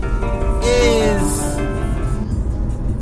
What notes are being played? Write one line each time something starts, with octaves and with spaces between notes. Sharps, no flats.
C3 A#4
G3 A#3
C3
G3 A#3
G2 D4
D3 F3
G2
D3 F3
C3 C5
F3 A3
C3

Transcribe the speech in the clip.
is